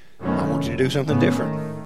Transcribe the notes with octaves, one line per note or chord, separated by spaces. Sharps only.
F#2 C3 D#3 A3 B3 C#4
F#1
G#1 A2 C#3 B3 C#4
D#3 A3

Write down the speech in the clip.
I want you to do something different.